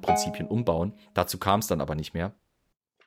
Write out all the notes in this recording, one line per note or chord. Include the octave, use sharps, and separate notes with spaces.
G#3 F#5 G#5